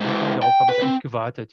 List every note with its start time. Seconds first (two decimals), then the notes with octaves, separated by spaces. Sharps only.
0.01 G#2 E3
0.43 G5
0.69 B4
0.82 C4